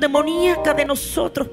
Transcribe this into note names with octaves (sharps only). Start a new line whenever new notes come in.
D#4 C6
D#4
G3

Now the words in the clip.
demoníaca de nosotros,